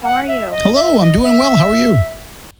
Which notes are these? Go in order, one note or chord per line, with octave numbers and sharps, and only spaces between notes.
F#5
E5
D#5
E5
D#5
E5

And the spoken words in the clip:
How are you? Hello, I'm doing well. How are you?